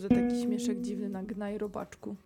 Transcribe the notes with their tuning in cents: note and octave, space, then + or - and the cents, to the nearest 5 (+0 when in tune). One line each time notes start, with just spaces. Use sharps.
B3 -35